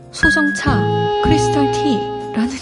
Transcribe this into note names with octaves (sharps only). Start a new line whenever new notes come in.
G3 G#6
A2 E3 G#4
A#2 C4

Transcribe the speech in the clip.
수정차 크리스탈 티라는